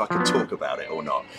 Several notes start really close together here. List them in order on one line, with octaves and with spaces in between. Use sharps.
F3 F#3 B3 D4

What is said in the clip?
I could talk about it or not.